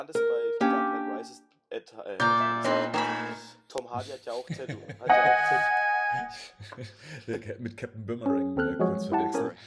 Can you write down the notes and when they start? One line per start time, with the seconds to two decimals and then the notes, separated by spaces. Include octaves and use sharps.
0.15 A#4
0.60 A#3 C#4 D4 G4
2.20 A#2 D5 A#5 G6
2.40 E5
2.64 B3 D#4 A4 B4 C6
2.94 A3 D#4 G#5 B5
5.10 D#5 F#5 G#5
8.26 C#4 G#4
8.56 D#2 C4 A4 F6 F#6
8.79 F3 F#3 G#3 F#4 G#4 C#5
9.12 E4 G4 F#5 A5
9.34 C#4 A#4 G#5